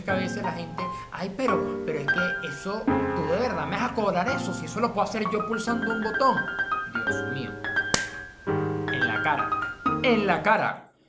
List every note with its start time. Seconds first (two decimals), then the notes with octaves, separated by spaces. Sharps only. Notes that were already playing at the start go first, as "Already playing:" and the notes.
0.09 A#2 G#3 C4 G6
0.44 A#5
0.78 C6
1.48 G2 G3 A#3 C#6
2.08 G6
2.18 F6
2.88 F2 C#3 G#3 C4
4.28 A#2 F3 C4 F6
5.25 C#6
5.40 D#6
5.53 F6
5.67 G2 F3 C4 G6
5.82 G6
5.90 F6
6.02 G#6
6.14 G6
6.37 G6
6.48 F6
6.59 G6
6.72 D#6
6.95 F6
7.07 G#2 G3 C#4 G6
7.64 G#6
7.76 G6
8.47 G#2 D#3 G3
8.88 G#6
9.02 G6
9.16 F6
9.39 D#6
9.52 D#6
9.62 F6
9.86 F2 D#3 A#3 D#6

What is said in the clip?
es que a veces la gente, ay, pero, pero es que eso, tú de verdad me vas a cobrar eso, si eso lo puedo hacer yo pulsando un botón. Dios mío. En la cara. En la cara.